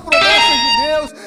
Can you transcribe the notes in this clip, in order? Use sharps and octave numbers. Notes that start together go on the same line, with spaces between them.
E5
G4
G#4
A#5